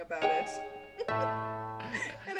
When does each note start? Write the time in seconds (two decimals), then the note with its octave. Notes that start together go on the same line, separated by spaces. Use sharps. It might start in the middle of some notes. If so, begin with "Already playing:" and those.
0.22 D#4 G#4 C#5 G5
1.08 A2 A3 E5